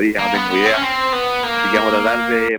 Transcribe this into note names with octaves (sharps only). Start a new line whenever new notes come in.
A#3
B3
B3
C4
C#4
C4
B3
A#3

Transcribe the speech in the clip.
día, no tengo idea. Así que vamos a tratar de,